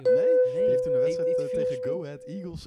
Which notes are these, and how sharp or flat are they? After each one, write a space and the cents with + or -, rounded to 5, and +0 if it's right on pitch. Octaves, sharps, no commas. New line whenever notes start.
B4 +35